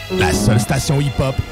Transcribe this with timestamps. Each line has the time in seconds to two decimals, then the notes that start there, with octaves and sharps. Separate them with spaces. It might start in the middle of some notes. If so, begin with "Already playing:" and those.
0.10 F#3
0.33 G#2